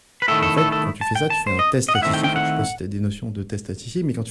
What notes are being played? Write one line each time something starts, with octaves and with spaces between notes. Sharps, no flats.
B4
D#3 A3 E4 A4
A4
A4
A4
A5
G5
A5
C5
D#5
D#5
F#5
D#3 A3 C4 E4 E5
G5
G5
F#5